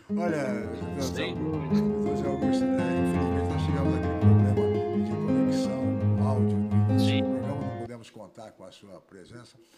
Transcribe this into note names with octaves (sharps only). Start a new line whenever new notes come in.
G#3
D#4
G#3
F2
F3
F2
F2
D#2
D#2
G#3
D#2
F4
F4
C4
C4
F3
F2
F2
A#3
D#3
F2
D#4
F2
G#2
F4
G#4
F4
G#3
D#3
C4
C4
A#3
G#2
G#2
G#2
G#3
G#3
G#2
C4
A#3
A#3
A#2
F4